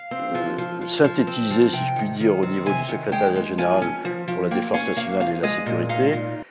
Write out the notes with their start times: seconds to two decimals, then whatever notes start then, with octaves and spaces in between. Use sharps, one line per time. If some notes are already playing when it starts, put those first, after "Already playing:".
Already playing: F5
0.11 C4
0.35 F3
0.58 F3
0.81 F3
1.04 F3
1.27 C4
1.51 F3
1.73 C3 G5
1.96 D#3
2.20 D#3
2.43 C4
2.66 C3 G#5
2.89 D#3
3.12 G#3 G5
3.36 G#3
3.58 F3 G#5
3.82 C#4
4.05 F3
4.28 F3
4.51 A#3 G5
4.74 C#4 F5
4.97 A#3 F5
5.20 F3 F5
5.43 G#3 D#5
5.66 A#2
5.89 D#4 F5
6.13 A#2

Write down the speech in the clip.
euh, synthétisée, si je puis dire, au niveau du secrétariat général pour la défense nationale et la sécurité,